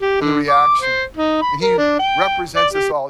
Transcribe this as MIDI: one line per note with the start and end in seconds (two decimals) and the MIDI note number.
0.02 0.16 67
0.22 0.39 50
0.49 0.75 86
0.81 1.03 72
1.17 1.41 63
1.42 1.54 83
1.62 1.75 70
1.78 1.98 62
1.99 2.40 79
2.56 2.67 74
2.73 2.89 67